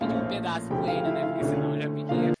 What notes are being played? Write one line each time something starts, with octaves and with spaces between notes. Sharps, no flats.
A#1 A2 F3 A3 C#4 F4 F5
D2 C#3 F3 G4 G5
F4 F5
E4 E5
F4 F5
D2 D3 A3 C#4
D3 F3 A#3 F4 F5